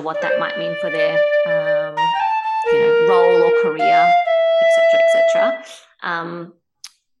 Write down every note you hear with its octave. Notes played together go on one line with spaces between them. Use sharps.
D5
C5
D5
A#5
G5
A5
A5
A#4
F5
E5